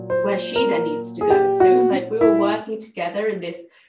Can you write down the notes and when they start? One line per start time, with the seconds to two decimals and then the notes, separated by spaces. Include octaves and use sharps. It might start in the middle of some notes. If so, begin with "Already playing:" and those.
Already playing: A#2 F#3
0.10 C5
0.56 A#4
1.21 G#4
1.30 G4
1.60 F#4
2.21 E4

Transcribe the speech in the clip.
where she then needs to go so it's mm-hmm. like we were working together in this